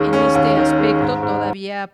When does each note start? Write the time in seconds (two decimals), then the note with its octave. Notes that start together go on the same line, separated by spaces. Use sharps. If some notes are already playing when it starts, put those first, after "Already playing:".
Already playing: D#2 D#3 G#3 C#4
0.13 C#4
0.35 D#2
0.57 D#3
0.78 G#3
1.01 G#2
1.23 G#2